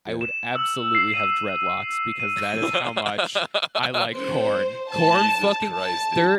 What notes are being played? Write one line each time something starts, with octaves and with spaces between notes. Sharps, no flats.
E7
E6
C7
D#7
D#7
C5
A5
A5